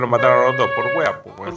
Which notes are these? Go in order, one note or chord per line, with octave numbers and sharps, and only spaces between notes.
C#5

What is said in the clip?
lo mataron a los dos por wea, pues weón,